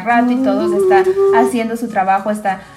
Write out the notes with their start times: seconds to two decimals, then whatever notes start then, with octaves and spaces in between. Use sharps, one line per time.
0.14 B3
0.37 C4
0.60 F4
0.76 G4
0.83 F#4
1.05 F#4
1.15 G4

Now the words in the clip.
rato y todo, está haciendo su trabajo, está